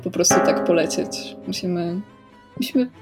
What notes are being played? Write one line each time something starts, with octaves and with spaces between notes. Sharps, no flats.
G#3 C4 C#4 G4 E5